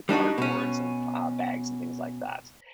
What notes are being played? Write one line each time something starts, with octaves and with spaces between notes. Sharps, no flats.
G3 D4 D#4 F#4
B2 C#4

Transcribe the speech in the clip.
of the cardboards and uh, bags and things like that.